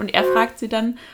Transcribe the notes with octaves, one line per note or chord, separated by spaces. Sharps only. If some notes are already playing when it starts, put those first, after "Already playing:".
F#4 C5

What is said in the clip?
Und er fragt sie dann,